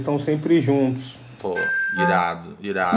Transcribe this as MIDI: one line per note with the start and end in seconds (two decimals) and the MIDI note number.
1.56 2.07 91
1.97 2.17 53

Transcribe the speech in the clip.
estão sempre juntos. Pô, irado, irado.